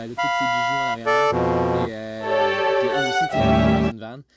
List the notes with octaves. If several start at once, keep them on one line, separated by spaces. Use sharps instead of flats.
F5 B5
A4 D5
F2 B2
G4 A4 C#5 D5
F#5
D#2 A2 G3 C#4 G4 E5